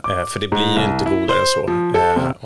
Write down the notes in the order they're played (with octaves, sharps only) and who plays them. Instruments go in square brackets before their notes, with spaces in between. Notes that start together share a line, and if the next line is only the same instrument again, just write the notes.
[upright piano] D6
G#2
C2
E4
C5
F3
A4
C3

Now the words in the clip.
Eh, för det blir ju inte godare än så. Eh,